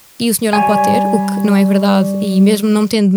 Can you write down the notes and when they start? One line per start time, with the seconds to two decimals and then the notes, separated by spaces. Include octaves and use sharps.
0.53 G3 C#5 G#5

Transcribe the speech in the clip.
e o senhor não pode ter, o que não é verdade, e mesmo não tendo